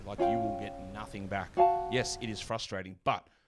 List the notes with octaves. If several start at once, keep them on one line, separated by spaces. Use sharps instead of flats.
C#4 F4 F5 G5
F#4 F5 G#5 A5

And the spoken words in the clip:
Like, you will get nothing back. Yes, it is frustrating, but